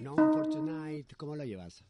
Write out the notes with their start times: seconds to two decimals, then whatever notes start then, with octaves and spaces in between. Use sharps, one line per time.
0.18 D#4